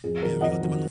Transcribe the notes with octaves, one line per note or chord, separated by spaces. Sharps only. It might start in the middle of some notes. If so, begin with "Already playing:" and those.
F2 G#4
D#3 F#3 A#4
F2 D#5 F#5
D#3 F#3